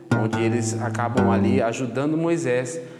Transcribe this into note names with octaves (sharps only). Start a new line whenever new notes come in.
A#2
A2
G2